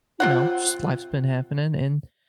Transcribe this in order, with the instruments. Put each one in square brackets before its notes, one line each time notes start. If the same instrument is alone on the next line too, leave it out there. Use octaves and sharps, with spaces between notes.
[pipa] C3 F4 F#5